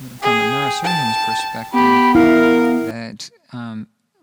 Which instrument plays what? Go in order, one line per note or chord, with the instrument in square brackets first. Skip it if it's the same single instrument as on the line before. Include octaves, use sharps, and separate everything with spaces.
[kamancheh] G#4 [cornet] G5
[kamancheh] A5
[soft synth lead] B3 [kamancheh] G4 [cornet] B5
[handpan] E4 [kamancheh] A#4 [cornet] F5